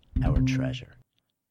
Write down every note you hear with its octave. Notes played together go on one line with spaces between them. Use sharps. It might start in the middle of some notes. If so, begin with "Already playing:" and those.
C3
C#3
C3